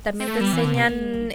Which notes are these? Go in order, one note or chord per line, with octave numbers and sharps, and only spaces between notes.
C4
A3
G3
E3
D3
C3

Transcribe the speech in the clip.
también te sí. enseñan